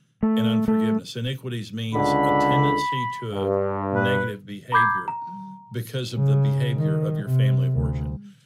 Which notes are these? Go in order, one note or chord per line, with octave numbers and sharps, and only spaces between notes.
A3
A3
C#2 D3 B5
G2
B4
A#5 B5 D6 G6 G#6 C7
A#5
C#3
D#3
C3
D2